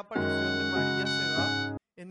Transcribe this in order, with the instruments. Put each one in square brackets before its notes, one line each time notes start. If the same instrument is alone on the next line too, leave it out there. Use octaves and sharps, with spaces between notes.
[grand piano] F#2 D#3 G#3 C#4 F#4 [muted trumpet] F#5
[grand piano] C#3 G#3 F#4
[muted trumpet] F#5
[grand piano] G#2 G#3 C#4 G#4